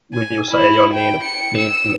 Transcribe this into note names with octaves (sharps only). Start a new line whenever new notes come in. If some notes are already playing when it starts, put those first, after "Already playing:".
G#5
E4
G5
C#7
E6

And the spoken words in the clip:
Wii Ussa ei ole niin niin